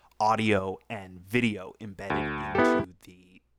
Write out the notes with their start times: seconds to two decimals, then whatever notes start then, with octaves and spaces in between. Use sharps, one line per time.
2.10 D2
2.55 B3 E4 G4 A4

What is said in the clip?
audio and video embedded into the